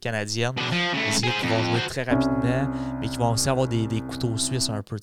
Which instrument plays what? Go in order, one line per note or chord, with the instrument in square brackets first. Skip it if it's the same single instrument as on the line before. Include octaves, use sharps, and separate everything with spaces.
[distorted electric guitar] B2 D4
F3
C#3 A3
G#4 C5
F2
F#4 C5
[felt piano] C2 C#4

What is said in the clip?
canadiennes. Des équipes qui vont jouer très rapidement, mais qui vont aussi avoir des, couteaux suisses un peu.